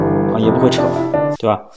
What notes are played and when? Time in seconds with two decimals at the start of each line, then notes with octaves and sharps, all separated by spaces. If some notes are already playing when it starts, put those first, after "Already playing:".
Already playing: G1 G2 E3 G3
0.43 F2 C3 F3
0.61 D#4
0.78 D4
0.96 E4
1.14 D3 D4